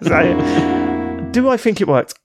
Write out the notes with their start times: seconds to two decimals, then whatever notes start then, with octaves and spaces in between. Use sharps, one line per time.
0.11 A#1 F2 A2 A#3 C4 E4 F#4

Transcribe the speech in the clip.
so, do I think it worked?